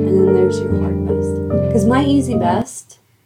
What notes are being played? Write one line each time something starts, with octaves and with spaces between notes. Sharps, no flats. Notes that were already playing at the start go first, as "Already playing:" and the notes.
Already playing: G2 D3 A3 A4
A4
A#4
F2 D3 G3
A#4
F2 C3 G3 D5
A2 G3 A#3 D#5